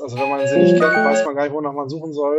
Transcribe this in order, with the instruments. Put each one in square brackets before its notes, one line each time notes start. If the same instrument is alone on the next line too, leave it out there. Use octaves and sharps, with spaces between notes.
[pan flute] G#5
C#5
[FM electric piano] F3 G3
[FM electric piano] D#5 C#6 [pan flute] F#6
[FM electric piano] A3 G5 C#7
[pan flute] C#5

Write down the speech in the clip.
Also wenn man sie nicht mhm. kennt, weiß man gar nicht, wonach man suchen soll.